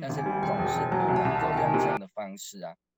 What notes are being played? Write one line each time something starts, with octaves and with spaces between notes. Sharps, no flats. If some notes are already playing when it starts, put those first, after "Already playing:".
G#1
G#5
G3
E1 G5
E1
A5
E1
F#3 G#5
C2
A5
C2
D#3 A5
D#3 G#5
C3